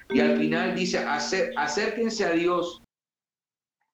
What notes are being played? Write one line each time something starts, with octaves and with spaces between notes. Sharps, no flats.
A#3 G4